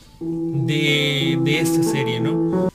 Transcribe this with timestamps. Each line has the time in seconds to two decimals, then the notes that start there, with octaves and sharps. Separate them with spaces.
0.21 E3
0.54 E3
0.87 C4
1.21 E3
1.53 E3
1.86 A3
2.19 E3
2.53 F#3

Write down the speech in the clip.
de, de esta serie, ¿no?